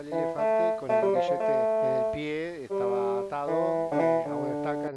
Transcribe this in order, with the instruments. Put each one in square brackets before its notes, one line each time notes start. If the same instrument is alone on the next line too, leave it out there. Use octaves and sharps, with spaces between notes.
[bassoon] E3
A3
A3
G3
F3
F3
A3
G3
E3
D3
E3
D3